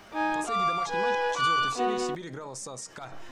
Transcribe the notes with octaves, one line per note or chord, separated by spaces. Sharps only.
D#4 G#5
F5 D6
B4 G#5
D6 F#6
B3 F#4